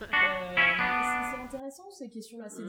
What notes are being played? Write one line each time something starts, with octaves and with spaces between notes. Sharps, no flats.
D4 F#4
C#4 E4
B3 D4